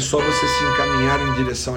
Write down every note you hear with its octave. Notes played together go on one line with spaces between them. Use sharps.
B4 D5